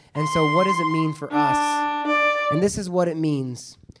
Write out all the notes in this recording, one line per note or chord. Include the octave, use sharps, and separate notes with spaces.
C6
D4
D5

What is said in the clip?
And so, what does it mean for us? And this is what it means